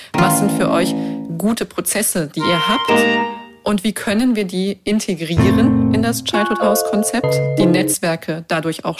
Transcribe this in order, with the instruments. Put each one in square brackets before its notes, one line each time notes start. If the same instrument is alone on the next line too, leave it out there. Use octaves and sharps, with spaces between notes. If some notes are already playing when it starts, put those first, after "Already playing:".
[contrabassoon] A1 [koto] D#3 F4
[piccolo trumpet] A#4 [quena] C6
[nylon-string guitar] G#3 G4 A#4 [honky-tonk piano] A#3 D#4 E7 [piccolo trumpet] A#5
[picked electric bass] F#1 A#2 A3 C4
[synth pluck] F4 G#5 C#6 F#6
A4 C5 D#5 F5
C#3 A4 B4 D#5 C7
D#4 E4 G#4 C5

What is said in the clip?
Was sind für euch gute Prozesse, die ihr habt? Und wie können wir die integrieren in das Childhood House Konzept, die Netzwerke dadurch auch